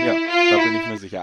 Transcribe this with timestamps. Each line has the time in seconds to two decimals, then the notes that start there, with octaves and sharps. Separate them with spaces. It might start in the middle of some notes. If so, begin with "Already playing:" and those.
Already playing: E4
0.29 F4
0.59 E4